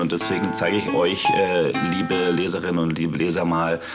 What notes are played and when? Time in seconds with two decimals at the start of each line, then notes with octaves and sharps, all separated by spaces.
0.21 A2
0.88 C#4
1.25 G#5
1.74 C4
2.11 C4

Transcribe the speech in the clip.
Und deswegen zeige ich euch, äh, liebe Leserinnen und liebe Leser, mal,